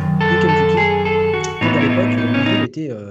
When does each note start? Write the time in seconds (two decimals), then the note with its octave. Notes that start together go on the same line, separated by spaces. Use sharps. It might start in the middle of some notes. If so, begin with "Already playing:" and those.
Already playing: F#2 D#3
0.21 A4
0.49 A4
0.77 G#4
1.05 A4
1.34 F#4
1.61 A2 E3 B3 D#4
1.81 E4
1.90 D#4
2.18 D#4
2.34 C#4
2.46 D#4